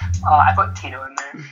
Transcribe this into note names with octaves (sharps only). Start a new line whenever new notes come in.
F#2
F2
F#2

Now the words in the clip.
Uh, I put Tito in there.